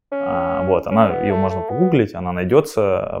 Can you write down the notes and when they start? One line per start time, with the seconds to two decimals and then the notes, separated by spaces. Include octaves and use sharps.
0.12 C#4
0.91 C#4
1.11 B3
1.31 A3
1.50 A3
1.70 B3